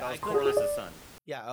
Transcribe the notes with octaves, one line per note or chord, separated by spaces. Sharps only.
C6
G#4
G#4
D5